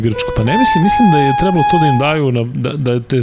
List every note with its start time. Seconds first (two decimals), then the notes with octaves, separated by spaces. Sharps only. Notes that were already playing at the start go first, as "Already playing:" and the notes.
0.13 B4
0.49 A5
0.85 G#5
1.56 G#5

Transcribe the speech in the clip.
Grčku? Pa ne mislim, mislim da je trebalo to da im daju, na, da, da je